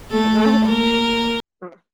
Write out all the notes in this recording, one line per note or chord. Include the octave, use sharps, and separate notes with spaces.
A3 A4
A3 A4
A#3 A#4